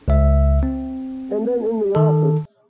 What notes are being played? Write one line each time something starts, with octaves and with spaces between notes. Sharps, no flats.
C#2 E5
C4
D#3 A4